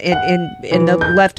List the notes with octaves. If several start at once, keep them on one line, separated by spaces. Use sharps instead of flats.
F#5
E3
G6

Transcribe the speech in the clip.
it, and and the left,